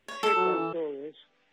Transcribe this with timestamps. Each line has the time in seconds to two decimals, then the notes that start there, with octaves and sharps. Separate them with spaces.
0.08 C#5
0.23 A4
0.37 F#3
0.52 E3